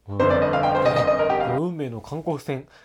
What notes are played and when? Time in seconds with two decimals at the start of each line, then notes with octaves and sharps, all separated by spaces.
0.19 G1 F2 D3 C5
0.30 D5
0.42 D#5
0.53 F5
0.63 G5
0.75 C5
0.85 D#5
0.96 D#5
1.07 D#5
1.19 A#4
1.30 G4
1.40 F5